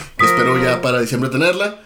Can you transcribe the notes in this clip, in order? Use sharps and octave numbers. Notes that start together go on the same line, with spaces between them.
F3 A#4 D#6 B6